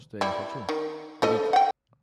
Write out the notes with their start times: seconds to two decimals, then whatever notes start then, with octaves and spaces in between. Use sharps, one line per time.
0.21 G3 E4
0.69 D#3
1.22 F3 A4 D#5
1.53 F#5 G5